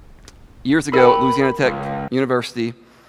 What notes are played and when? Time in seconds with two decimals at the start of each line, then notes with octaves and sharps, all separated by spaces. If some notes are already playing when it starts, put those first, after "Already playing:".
0.94 A#4 G5 B5
1.64 C#2